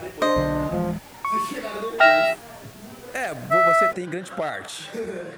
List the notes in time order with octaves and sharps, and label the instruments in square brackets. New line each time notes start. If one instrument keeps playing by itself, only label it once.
[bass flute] D4 [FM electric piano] C5 [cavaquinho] D#5
[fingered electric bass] B1 D3
[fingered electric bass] D1 E3 G#3 [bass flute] F3
[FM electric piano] C#6
[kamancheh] E5 [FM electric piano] G5 F6 A#6
[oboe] E5